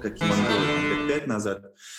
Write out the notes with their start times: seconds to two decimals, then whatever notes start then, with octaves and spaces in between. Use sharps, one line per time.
0.21 E3
0.30 B3
0.39 A#2
0.49 A3
0.58 D3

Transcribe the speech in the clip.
каким он был там лет пять назад,